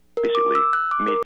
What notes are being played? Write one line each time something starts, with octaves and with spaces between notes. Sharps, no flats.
A#4
D6
E6
F#6
D6
A#4